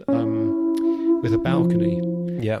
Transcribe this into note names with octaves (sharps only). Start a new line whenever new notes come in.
C#4 E4
F3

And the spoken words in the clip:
um, with a balcony. Yeah.